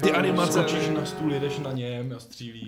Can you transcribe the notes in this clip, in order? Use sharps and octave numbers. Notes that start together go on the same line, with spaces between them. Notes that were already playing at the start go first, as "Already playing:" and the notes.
D#3 F#3
D3
D#3 A3
C#3
E2
F#3
C#3
C#3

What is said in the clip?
Ty animace- Skočíš na stůl, jedeš na něm a střílíš.